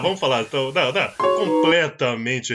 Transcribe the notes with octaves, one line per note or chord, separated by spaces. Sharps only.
F#4 G#4 C#5 C6
D#4 B4 A#5